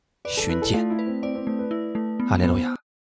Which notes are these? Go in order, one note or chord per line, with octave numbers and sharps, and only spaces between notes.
B4 D5
A4
E4 B4
A4
A3 F4
E4
B4
C4
C4 D5
C4
A3 C4
B4
E4
A3
B3
B3 C5